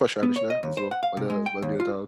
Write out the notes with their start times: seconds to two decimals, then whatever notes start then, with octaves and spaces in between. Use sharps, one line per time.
0.23 B3
0.36 C#5
0.50 D#5
0.63 D#2
0.77 C5
0.91 F#5
1.03 F5
1.17 C3
1.30 G#3
1.46 G5
1.62 D#2
1.80 F4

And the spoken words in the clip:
wahrscheinlich, ne? Also, weil, der, weil wir da